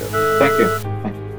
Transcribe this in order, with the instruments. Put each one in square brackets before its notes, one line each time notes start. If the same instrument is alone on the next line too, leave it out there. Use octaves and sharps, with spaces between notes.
[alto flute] A4 [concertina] E5 F#6